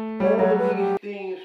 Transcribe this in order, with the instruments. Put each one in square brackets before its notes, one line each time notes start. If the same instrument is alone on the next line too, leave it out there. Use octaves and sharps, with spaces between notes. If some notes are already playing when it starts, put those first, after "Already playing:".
Already playing: [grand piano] A3
[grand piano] G3 [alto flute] C#5
[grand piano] F#3 [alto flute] C#5
[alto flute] B4
G4